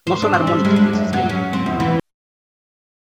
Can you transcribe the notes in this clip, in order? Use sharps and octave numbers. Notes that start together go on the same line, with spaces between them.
C5
D4
C4
G3
G#3
D4
F#2
F#3
C#4
C4
E2
E3